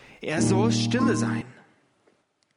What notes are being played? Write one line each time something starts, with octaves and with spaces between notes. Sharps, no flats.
A#2 G3 A#3 D#4
A#2 G3 A#3 D#4 C6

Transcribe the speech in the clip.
er soll stille sein.